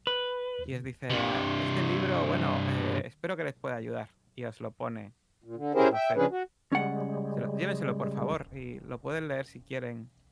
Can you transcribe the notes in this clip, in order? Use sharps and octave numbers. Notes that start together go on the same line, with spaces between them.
B4
G2 C3
A#2
D3
C#4 E4 G4 G#4 A#4 C5
E5 G5
C#3 F3 C#4 D4 G#4 B4
F#4
C#3 G3 G#3 C#4 F#5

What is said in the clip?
Y os dice, este libro, bueno, eh, espero que les pueda ayudar. Y os lo pone, os lo cede. Se lo- llévenselo, por favor, y lo pueden leer si quieren